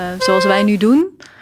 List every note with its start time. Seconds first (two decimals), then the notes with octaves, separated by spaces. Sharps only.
0.21 C5